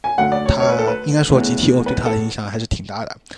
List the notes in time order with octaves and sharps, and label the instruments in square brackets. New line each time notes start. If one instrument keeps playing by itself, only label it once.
[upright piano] G#5
D2 D3 F#3 A3 F#5
D5
C#5
C#5
B4
A4
B4
E2 C#3 E3 A3
B4
A4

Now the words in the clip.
他应该说 GTO 对他的影响还是挺大的，